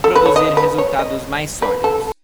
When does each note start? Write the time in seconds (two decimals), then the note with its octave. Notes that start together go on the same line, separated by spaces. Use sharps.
0.04 A4
0.16 B4
0.26 C#5
0.36 D#5
0.57 B4
0.78 C#5
0.99 D#5
1.62 B4
1.84 A4